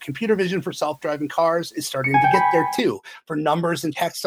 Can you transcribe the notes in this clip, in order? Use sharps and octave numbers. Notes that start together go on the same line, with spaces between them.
C#7
G#5
G5
B5